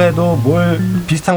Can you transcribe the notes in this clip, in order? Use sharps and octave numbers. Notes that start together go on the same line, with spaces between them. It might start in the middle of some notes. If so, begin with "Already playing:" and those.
Already playing: A2
A2
A2
F#3
F3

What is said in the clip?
해도 뭘 비슷한